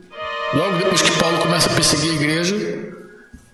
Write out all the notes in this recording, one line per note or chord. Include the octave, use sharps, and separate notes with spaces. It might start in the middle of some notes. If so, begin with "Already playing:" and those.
A#4 D5 D#5 C6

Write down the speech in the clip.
Logo depois que Paulo começa a perseguir a igreja,